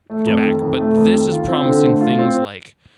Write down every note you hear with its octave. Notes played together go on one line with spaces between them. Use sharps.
A3
F2
D#3
F2
A3
F2
D#3
F4
C4
D3
A3
F4
C4